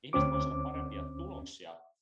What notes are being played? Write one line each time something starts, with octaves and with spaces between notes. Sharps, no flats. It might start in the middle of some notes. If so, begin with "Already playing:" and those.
D2 C4 C#4 D6